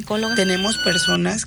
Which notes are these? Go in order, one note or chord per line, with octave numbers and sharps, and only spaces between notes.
G6
F#6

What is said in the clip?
este, tenemos personas